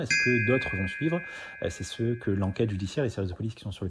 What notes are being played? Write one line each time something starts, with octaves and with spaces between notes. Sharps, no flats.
G6 G#6 C7 D7 D#7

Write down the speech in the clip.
Est-ce que d'autres vont suivre? Euh, C'est ce que l'enquête judiciaire et les services de police qui sont sur le